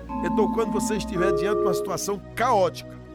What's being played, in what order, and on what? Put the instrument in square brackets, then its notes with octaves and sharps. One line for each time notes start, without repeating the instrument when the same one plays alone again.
[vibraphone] A3 B3 C4 A5
F4 G#4 D#5 D6